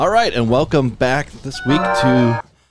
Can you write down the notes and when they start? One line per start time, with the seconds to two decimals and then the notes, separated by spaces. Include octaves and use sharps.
1.54 F#5
1.69 F#3 F4 D5 E6
1.82 A#4 D5 G5
2.15 D#4 G#5